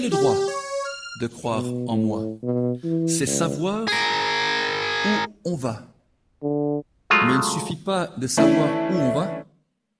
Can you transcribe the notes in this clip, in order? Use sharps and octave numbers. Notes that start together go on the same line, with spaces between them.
G4
C#5
F6
B2
A2
B2
E3
C#2
G#4 A#4
D3
F#3 G#3 A3 F4
E3 A3 C#4 D4 E4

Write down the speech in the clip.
le droit de croire en moi. C'est savoir où on va. Mais il ne suffit pas de savoir où on va,